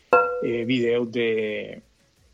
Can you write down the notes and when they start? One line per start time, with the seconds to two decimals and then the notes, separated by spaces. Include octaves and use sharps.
0.13 B4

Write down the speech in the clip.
videos de